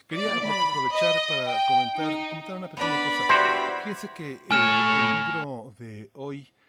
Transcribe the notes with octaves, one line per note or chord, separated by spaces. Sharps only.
D5
B5
D#5
G5
D#4
B3 D4 D5 B5
E4 F#4 G4 C5 C6
A3 C#5 G#5 F6 E7